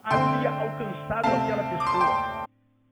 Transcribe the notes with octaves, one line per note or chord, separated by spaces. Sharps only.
D3 A3 C4 G5 C6
C3 A3 C4 F5 A5
D6
C6
A5
G5 C6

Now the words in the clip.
havia alcançado aquela pessoa.